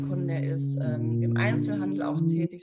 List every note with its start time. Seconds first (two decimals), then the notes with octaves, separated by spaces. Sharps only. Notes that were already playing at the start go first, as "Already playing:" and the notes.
Already playing: C#3
0.85 A#2
1.50 D3
2.15 E3